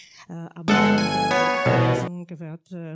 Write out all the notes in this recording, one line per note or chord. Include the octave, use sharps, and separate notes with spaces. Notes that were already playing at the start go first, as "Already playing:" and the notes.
G1 G#3 A4 F#5
G#5
B3 C#5
C2 B2